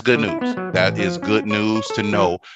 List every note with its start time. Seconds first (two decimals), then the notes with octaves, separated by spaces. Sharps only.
0.16 D3
0.28 E4
0.41 B3
0.57 F#3
0.74 A1
0.99 F3
1.22 C#4
1.51 C#5
1.75 C#5
1.90 A4
2.13 F3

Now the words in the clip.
good news. That is good news to know